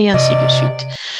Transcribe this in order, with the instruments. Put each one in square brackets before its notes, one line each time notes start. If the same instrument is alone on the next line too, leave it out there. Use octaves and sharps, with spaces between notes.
[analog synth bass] C3 [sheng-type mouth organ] D5 [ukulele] D#5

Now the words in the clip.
et ainsi de suite.